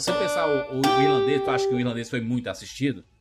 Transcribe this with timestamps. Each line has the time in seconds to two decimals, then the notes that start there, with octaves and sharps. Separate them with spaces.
0.07 D4
0.84 G4